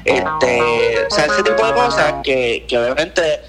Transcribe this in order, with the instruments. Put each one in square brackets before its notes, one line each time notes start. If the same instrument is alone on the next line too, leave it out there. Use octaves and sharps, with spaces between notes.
[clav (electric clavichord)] F#2
D#3
F#2
D#3
[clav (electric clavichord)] A#4 [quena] B4
[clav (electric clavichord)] A#4 [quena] C#5
[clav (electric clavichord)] G#3 [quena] D#5
[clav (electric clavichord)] G#3 [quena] C#5
[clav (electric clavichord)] F4 [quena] C#5
[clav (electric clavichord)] C#3
[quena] C#5
[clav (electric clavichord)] C#3
[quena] D#5
[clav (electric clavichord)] F4